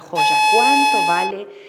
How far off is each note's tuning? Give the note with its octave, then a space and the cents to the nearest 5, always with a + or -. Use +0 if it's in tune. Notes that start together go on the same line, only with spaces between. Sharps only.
A5 -45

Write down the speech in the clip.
joya. ¿Cuánto vale?